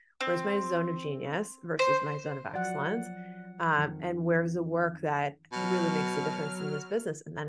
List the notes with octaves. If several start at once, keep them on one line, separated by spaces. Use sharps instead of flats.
C4
C5
F3 F#3 D5 F#5
F2 D#3
B2 F#3 F6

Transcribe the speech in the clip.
where's my zone of genius versus my zone of excellence, um, and where's the work that really makes a difference in this business, and then